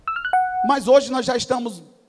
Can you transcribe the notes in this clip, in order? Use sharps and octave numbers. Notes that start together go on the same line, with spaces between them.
E6
F6
F#6
F#5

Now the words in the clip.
Mas hoje nós já estamos,